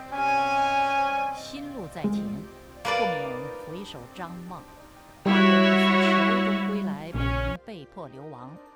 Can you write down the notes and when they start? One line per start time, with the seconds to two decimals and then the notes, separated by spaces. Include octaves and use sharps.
0.11 C#4 G#5
2.04 G#3
2.85 A#3 B4 D5
5.26 G3 E4 F#4 C#5
7.14 A#1 C#4